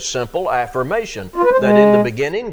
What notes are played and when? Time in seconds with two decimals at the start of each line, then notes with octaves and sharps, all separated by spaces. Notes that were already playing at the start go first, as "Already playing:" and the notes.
1.36 F4
1.44 B4
1.52 C5
1.59 G#3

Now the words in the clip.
simple affirmation that in the beginning